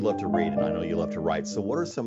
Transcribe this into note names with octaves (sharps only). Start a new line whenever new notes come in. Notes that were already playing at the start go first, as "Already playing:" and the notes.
Already playing: G2
G5
G#3
F5
D#3 D5
G#3
G#3
G2